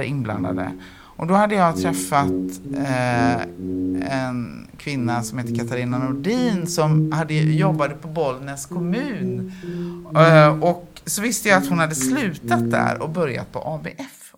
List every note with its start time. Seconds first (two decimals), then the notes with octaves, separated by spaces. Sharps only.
0.32 F#2
1.72 F#2
2.19 F#2
2.64 C#3
3.11 F2
3.58 F#2
4.98 A2
5.44 A#2
5.91 C#3
6.37 F3
6.84 D#3
7.30 D#3
8.71 F3
9.16 F#3
9.63 F3
10.10 D#3
11.50 C#3
11.96 C3
12.43 A#2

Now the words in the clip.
inblandade. Och då hade jag träffat eh, en kvinna som heter Katarina Nordin som hade, jobbade på Bollnäs kommun. Eh, och så visste jag att hon hade slutat där och börjat på ABF.